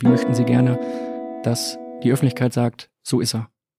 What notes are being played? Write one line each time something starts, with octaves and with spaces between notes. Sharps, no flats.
A#3 B3 C#4 E4 A#4